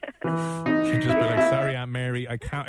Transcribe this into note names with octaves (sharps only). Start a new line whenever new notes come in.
E3
D#4
E4
E4